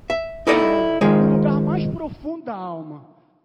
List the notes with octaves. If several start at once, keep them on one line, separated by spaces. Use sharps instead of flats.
E5
D#4 E4 A4 D5 D#5
D#3 F3 G#3